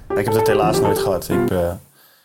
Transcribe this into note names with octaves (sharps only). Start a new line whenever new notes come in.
G4
A4
A4
G4
E2 D3 F3 F4
G4
A4
G4
B2 G3 F4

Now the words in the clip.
Ik heb dat helaas nooit gehad. Ik ben,